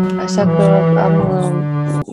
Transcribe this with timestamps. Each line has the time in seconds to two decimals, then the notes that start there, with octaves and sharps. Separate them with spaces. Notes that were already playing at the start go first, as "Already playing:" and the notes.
Already playing: F#3
0.45 E3
1.26 D3